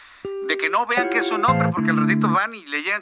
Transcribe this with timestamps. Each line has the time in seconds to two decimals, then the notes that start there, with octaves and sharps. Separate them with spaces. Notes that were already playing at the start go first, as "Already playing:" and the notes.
0.25 G4
0.97 E4 F4 G4 C#5 F#5
1.48 A2 E3 G#4 C5 F5 A5
1.77 D3 A3 E4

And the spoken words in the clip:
de que no vean que es un hombre, porque al ratito van y le llegan